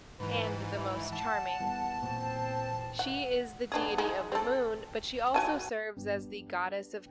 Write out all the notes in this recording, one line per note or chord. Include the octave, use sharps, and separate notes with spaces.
G#2 E3 B4
E4
F#5 A5
A#2 C4
F#5
B3 D4 G#4
G#3 D#4 G#4
C4 A4
F#4 G#5 A5